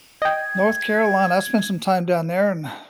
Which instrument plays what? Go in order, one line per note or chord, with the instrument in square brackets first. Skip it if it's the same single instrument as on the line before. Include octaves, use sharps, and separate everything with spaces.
[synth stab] D#5 G5 [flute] G#6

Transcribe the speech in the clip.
North Carolina. I spent some time down there and